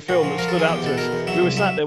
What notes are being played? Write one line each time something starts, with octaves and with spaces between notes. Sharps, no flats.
A#2 F#4
F3
F3 A#4
A4
F3
G#4
E2 G4
B2 A4
B2 A#4
E2
F#3 E5
C2
F#3 E5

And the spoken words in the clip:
film that stood out to us. We were sat there,